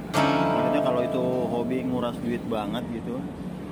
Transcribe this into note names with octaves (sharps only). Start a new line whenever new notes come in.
D3 F3 C#4 D#4 E4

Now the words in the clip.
Maksudnya kalau itu hobi nguras duit banget gitu